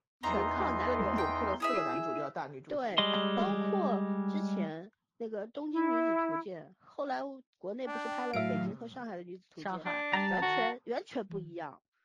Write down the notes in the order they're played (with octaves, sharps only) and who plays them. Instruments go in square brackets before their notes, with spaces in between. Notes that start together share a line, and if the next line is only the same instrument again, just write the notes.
[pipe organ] E2 D#4 C6 [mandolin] A#5
[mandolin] G5
E4 G#4 E5
[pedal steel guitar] G3 G#3 D#5 C6
[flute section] E4
[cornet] D4 [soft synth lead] G5
[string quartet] A2 [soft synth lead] F#3 [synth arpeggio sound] E5 D7 [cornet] F5
[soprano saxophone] D4
[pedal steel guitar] A5 A#5
[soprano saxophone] F#4